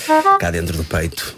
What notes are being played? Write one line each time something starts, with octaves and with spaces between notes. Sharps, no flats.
D#4
G4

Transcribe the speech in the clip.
Cá dentro do peito.